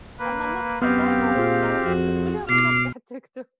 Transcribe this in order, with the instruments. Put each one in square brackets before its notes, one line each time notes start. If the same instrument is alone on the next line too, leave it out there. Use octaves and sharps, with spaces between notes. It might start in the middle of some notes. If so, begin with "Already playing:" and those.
[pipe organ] A#3 B4
[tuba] F#2 [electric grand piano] B3 F6 [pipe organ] C4 G4 F5
[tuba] A#2 [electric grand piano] F4 G#4 C5
[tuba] F2 [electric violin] F#4
[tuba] B2 [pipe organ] D6 [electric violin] F6 C7